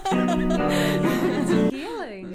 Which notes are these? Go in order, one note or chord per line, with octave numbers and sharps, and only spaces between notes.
F#3 B3 D#4
D3 F#3 A#3 D4
C3 F3 G#3 B3 D#4
B2 F#3 A3 D4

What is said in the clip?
Love it. It's healing.